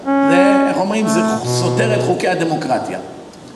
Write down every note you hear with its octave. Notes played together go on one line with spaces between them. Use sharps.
C#4
A3
B2